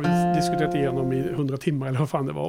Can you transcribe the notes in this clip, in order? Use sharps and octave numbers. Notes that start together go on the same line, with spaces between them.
F3